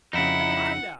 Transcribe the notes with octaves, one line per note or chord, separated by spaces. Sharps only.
F2 C#3 D#4 E4 F#5